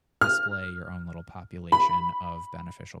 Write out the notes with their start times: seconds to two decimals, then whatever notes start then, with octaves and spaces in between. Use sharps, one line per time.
0.21 F6
1.72 B5